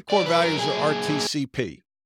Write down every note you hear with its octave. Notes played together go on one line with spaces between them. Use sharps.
F#3 D5
B4
F#3 A#4
G#4
A#2
A#2